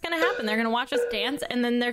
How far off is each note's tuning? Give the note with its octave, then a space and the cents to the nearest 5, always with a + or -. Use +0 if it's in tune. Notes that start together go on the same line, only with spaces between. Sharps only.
B4 -30
B4 -45